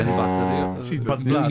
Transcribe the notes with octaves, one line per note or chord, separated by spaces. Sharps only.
F#2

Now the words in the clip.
ten Blood.